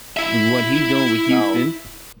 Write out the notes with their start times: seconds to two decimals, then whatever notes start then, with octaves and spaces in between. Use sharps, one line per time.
0.17 E4 E5